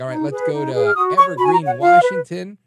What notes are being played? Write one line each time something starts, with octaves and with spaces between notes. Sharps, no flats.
D#4
G#4 B4
D#4
G#4 B4
F6
F#4 D#6
C#5 C#6
F#4 B5
G#5
A#5
C#5
F#5
F4 F5
B4